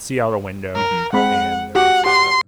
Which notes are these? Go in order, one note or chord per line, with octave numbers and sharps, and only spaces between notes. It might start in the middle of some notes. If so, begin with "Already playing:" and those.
A#4
G#3 C4 F#5 B5
F#4 G4 F#5
G4 F#5 C6